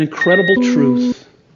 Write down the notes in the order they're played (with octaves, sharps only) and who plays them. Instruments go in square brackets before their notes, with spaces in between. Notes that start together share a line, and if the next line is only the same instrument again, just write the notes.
[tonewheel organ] A#6
B3